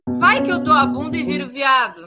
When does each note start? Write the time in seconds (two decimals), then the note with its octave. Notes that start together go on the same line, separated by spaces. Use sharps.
0.07 B2
0.22 B2
0.37 C#4
0.52 B2
0.67 B2
0.82 B2
0.97 B2
1.12 B2
1.27 F#3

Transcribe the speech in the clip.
Vai que eu dou a bunda e viro viado.